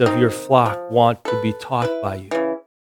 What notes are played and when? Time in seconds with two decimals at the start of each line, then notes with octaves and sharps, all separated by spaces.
0.06 D#3 C4 D#4
0.66 F3
1.25 A4 B4
1.82 E4 B4
2.31 C#3 E3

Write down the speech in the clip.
of your flock want to be taught by you.